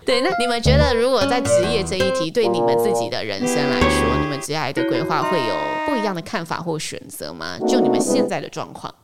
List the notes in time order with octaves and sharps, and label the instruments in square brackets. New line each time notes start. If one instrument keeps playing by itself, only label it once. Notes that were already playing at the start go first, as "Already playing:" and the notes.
[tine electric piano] C5
F5
D2
B4
[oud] C#4
A#2
E2
C4
[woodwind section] A#2
[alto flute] B3 [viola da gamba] E4 G4 G#4
[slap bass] D2 [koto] C#5
[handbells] E4 F#4 C#5
F#4
[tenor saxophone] D#4 [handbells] E5 C6 F6
[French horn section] A3 A#3 C4 D4 D#4 F#4
C3 G3 G#3 B3 D4 E4